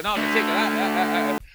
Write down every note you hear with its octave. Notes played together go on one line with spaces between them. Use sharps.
D3 A3